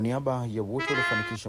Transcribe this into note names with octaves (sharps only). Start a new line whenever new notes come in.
E4
G#4
F4